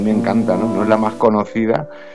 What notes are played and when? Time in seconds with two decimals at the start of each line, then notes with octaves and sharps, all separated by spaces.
0.11 A#2
0.48 E4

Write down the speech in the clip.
me encanta, ¿no? No es la más conocida,